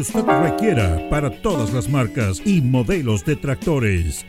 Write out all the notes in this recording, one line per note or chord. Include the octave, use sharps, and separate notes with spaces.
A3 B3
D#4 G4 C#5 F5
D4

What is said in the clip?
usted requiera para todas las marcas y modelos de tractores.